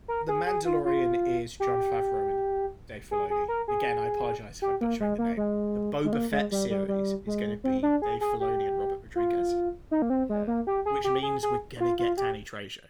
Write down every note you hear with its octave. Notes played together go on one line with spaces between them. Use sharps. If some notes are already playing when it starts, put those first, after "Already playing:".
A#4
G#4
G#4
F4
F4
G4
G#4
G#4
A#4
G#4
G4
A#3
G#3
A#3
G#3
G#3
A#3
G#3
G3
G3
G3
G#3
C4
D4
G#4
G#4
G4
F4
D#4
A#3
C4
G#3
A#3
G4
G#4
G4
G#4
G#4
F4
F4
G4